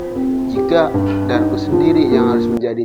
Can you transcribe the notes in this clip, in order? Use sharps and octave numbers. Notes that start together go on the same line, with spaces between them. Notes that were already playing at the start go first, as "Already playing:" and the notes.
Already playing: F3 C5
C4
G4
G2
D#4
F3
A#3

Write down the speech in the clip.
Jika darahku sendiri yang harus menjadi